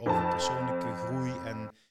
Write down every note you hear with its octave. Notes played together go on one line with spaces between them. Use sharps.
F2 C4 A5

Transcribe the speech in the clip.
over persoonlijke groei en